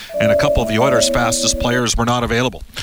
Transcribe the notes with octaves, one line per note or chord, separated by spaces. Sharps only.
E5
F#3 C#4 E4 D5
C#5
A3 E4 E5
D5
B3 E4 C#5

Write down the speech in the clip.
and a couple of the Oilers' fastest players were not available.